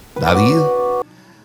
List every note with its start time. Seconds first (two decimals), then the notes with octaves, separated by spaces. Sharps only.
0.16 B4
0.26 D5
0.35 F#4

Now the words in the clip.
David,